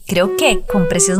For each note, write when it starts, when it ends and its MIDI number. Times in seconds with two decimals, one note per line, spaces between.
0.24 0.56 66
0.69 0.94 71
0.96 1.12 67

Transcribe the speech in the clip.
creo que con precios